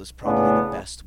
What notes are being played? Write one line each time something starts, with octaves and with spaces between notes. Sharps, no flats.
A2 C#3 B3 D4